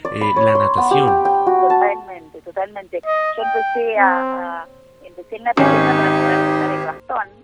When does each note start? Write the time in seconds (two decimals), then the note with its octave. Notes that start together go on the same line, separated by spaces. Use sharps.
0.05 D5
0.21 B5
0.36 C#5
0.55 C6
0.78 B3
0.91 G4
1.08 G5
1.25 G5
1.47 F#4
1.70 A5
3.06 D#5
3.42 G5
3.98 C4
5.57 G#1 C#4 D#4 G4